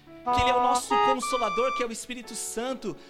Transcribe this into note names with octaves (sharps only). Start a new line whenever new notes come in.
B3
G#4 A#5
D6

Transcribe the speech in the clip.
que Ele é o nosso consolador, que é o Espírito Santo.